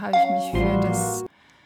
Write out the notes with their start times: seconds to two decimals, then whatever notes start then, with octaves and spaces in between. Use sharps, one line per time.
0.13 F#3 C#4 F5
0.53 A1 G2 F3 G3 F#4 C6
0.86 A#3